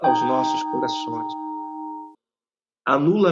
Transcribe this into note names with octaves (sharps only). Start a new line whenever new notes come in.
D#4 G#4 G5 A#5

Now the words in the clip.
aos nossos corações. Anula